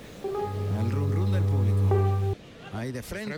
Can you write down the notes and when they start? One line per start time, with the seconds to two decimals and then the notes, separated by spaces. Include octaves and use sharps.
0.24 G4
0.35 G2 G#4
1.91 G4